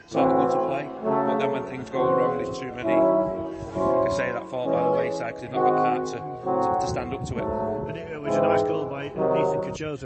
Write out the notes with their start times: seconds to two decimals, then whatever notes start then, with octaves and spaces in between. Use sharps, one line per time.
0.13 A2 E3 C4 F#4
1.03 C#3 F#3 A3
1.93 C#3 E3 C4 F#4 C5
2.84 D#3 F#3 C#4 E4
3.74 F#3 C#4 E4 C5
4.64 E3 G#3 C#4
5.54 D#3 G#3 C4 F#4
6.45 A2 F#3 C4 F#4
7.35 G#2 F#3 A3
8.26 G#2 E3 G#3 C4 E4
9.16 C3 D#3 F#3